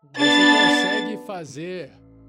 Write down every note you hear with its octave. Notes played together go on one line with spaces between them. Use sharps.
B3 D4 A6